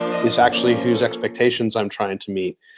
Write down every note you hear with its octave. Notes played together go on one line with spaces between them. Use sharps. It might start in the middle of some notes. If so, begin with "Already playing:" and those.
Already playing: F3 A#3 D4
D#5
F3 A#3 C#4 D5
A4